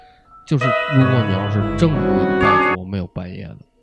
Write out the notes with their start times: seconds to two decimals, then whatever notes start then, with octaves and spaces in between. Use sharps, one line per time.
0.61 B4 D#5 E5
1.01 G#2 C#3 G#3 C#5
1.60 G1 E4
1.94 D#3 G3 C4 C#4 F#4
2.41 D4 G#4 C#5